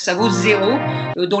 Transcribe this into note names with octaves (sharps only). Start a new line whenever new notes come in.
A#2 G3 F4
D#4
C3